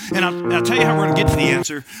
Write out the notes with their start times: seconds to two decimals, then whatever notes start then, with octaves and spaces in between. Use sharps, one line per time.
0.11 F3
0.44 A#2
0.77 D#3
1.10 C3
1.43 F3